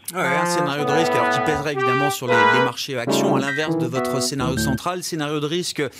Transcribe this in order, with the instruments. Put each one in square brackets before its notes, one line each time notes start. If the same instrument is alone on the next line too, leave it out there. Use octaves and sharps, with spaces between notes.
[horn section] F3
A2 B3
G4
G#3 A#3 B4
[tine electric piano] C#3 G3 A3 C#4 D#4 F4
G6 A#6 B6
D#3 E3 E4
B3 F#4 E5
D#2 E3
D2 A2 G6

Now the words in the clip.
Ouais, un scénario de risque, alors qui pèserait évidemment sur les, marchés actions, à l'inverse de votre scénario central, scénario de risque